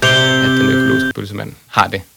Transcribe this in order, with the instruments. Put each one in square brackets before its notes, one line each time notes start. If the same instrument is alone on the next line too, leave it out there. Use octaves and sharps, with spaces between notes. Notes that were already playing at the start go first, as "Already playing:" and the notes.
[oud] C3 [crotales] G6 F7 G7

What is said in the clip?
at den økologiske pølsemand har det.